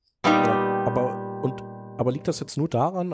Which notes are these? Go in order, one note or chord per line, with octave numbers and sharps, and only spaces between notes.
A#2 G3 B3 D#4 G4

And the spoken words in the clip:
ja, aber aber liegt das jetzt nur daran?